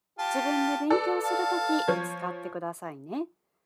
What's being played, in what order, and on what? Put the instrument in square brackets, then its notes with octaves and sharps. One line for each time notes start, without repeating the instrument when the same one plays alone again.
[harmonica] F4 G4 A5
[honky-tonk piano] A4 B4 D5
[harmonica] F5 A5
[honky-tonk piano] F3 C#5 G#6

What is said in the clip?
自分で勉強するとき使ってくださいね。